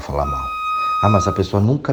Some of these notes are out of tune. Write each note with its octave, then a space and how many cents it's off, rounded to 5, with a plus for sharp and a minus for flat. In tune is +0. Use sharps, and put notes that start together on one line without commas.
D#6 +10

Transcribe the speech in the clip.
falar mal? Ah, mas a pessoa nunca